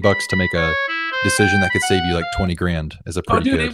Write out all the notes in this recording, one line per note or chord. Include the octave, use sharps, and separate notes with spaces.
B5
B5
C#5
E4
C5
G5
B5
F#5
F5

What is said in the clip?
bucks to make a decision that could save you like 20 grand is a Oh, pretty dude, good it